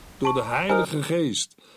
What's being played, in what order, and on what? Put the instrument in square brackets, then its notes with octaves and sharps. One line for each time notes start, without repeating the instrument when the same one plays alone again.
[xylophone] A5 C#6
[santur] D#4 A#4 [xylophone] C5 G#5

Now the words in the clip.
door de Heilige Geest